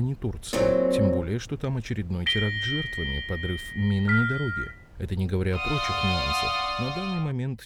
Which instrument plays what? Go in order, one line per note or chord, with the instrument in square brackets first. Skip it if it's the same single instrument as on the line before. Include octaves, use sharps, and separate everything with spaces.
[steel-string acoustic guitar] A#2 E3 F#3 C4
[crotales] A#6 B6 D7 G7
F6 B6
[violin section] D5 F5 F#5 C6 D#6 F6